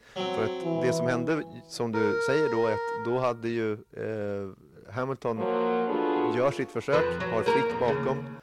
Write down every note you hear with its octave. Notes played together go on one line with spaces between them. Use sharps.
F#3 C4
E3
A#4
F3 F#3 A#3
B3 D4 F4 F#4 G#4 A4
F2 F3 B4
F#3
A#3 A#4
F2
D#2 C#3